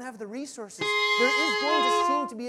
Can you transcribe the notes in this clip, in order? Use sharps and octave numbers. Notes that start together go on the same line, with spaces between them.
G#4 C6
F4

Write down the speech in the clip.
have the resources. There is going to seem to be